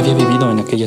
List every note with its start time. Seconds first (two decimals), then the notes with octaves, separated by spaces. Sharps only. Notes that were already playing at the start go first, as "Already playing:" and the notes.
Already playing: C#3 E3 G#3 B3 C4
0.19 F#4